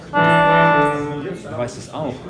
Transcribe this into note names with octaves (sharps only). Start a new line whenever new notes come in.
E3 D4
E3
D3